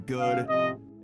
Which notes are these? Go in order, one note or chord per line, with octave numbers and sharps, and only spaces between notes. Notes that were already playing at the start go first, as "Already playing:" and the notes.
C#3 F#3 F5
C3 F3 D#5